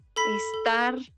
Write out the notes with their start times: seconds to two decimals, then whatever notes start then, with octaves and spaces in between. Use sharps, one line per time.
0.16 A4 B5 B6
0.54 A4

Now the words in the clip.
estar